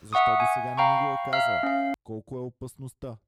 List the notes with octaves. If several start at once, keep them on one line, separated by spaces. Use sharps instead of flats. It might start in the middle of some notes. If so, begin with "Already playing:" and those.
E5 F#5 C#6 D#6
G#5
F5 G5 A#5 B5 C#6
E5 F5 F6
C#4 F5